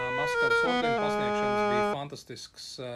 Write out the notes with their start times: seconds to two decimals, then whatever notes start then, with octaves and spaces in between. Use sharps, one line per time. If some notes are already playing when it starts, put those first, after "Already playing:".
Already playing: B4
0.35 A#4
0.50 A#4
0.67 B3
0.82 A#3
0.98 G#3